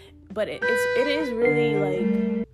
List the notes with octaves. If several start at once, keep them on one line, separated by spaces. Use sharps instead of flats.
B4 G6
D3 A#4 C7
G3 A3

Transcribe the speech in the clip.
But it, it's it is really like